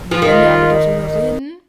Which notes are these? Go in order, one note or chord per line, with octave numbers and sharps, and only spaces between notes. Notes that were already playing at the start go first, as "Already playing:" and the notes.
F3
D#3 F4